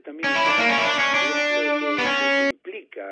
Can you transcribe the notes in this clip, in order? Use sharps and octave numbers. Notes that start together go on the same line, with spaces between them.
C#4
E4
D4
A#3
C#4
E4
D4
C#4
D4
B3
C#4